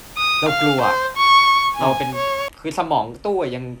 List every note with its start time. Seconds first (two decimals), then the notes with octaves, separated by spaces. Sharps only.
0.17 D#6
0.49 F5
0.81 C5
1.17 C#6
1.74 G#5
2.15 C#5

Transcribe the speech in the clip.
เรากลัวเราเป็นคือสมองตู้อะยัง